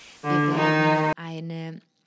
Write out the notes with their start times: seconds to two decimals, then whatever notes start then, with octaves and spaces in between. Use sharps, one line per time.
0.24 D3
0.54 D#3 D#4